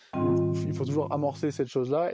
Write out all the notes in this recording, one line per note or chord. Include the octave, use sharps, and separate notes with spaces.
G#2 D#3 G3 C4 F4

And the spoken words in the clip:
il faut toujours amorcer cette chose-là.